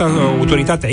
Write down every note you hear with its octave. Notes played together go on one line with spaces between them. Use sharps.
F#2
C3
E3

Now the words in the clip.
uh, autoritatea